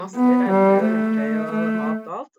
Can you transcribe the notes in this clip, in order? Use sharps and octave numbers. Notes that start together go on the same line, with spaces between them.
B3
G3
A3
A3